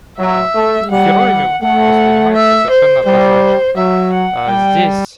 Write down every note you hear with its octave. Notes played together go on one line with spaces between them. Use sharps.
F#3 E5
A3
G3 F#5
A3 F#5
E5
C5
G3 C5
F#3 E5
F#5
G3 G5